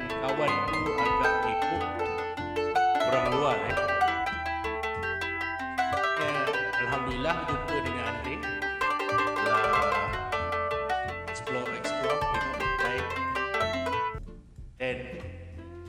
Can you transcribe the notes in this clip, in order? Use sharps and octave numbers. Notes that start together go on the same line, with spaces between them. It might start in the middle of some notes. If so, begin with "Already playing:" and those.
Already playing: E4 E5
A3
A3
B3 C6
B3
C6
A4
B5
B3
A4 G5
A4
D4
B3
A4
D4
D4
A4
A4 F#5
D4
E5
B3
D5
A4
E4
G4
D5
G4
F#5
E4
E4 G5
E4
A3
A3
G4
E4
G4
C4
E4 F#5
G4 D5
E5
C4 E5
D5
G4
A4
G4 B4
G4
B3
B3
B3
B3
E4
B3
D4
D4
G4
G4
D4 C5
D5
G4 C5
D5
D4 C5
D5
G4 C5
D5
A3 C5
D5
A3 C5
D5
A3 C5
F#4
A3 D5
A3
A3
F#4
A3
A3
A3
A3
D4 E5
A4
D5
A4
C5
D4
D5
G4 C5
G4 C5
B4
A3
C5
C4
G4 D5
A3
E5
C4
B4
A3